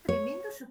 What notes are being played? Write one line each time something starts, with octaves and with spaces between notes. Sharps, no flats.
C#5